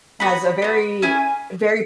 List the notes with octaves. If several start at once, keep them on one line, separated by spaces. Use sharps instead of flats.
B3 F#4 B5
B3 F#4
C#4 E4 G#4 G#5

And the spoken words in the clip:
has a very very